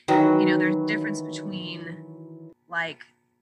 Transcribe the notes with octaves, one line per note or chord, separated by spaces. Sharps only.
D#3 E3 F#3